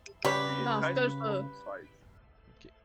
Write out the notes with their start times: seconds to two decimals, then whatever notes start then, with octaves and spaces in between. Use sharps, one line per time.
0.25 C#3 G3 G4 B4 C#5 B5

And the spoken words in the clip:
Dans ce 13 cas, je trois, vais- c'est 16.